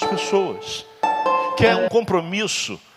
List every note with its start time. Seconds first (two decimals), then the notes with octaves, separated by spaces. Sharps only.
0.02 A4
1.03 A5
1.26 C5
1.66 F#3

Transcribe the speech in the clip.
as pessoas, que é um compromisso